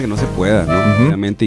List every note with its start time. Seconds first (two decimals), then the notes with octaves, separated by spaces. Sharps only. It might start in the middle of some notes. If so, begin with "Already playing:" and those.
0.16 G1 G#2 D3 D#3 F#3
0.68 D5 E5